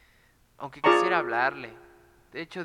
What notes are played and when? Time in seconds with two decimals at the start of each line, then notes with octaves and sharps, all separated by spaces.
0.84 F4 G#4 D5 A5 A#5 C#6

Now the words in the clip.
aunque quisiera hablarle. De hecho